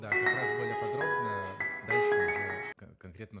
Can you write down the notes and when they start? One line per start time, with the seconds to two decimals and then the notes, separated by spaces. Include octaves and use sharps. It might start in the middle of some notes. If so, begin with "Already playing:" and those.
0.11 F#4 B6
0.26 A#6
0.41 G#4
0.71 G#4
1.01 B4 G#6
1.60 B6
1.90 G#4 B6
2.12 G#6
2.20 A#6
2.28 C#7
2.36 B6
2.50 A#6